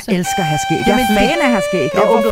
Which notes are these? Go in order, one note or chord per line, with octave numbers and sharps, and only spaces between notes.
G5
G5
D5
C#5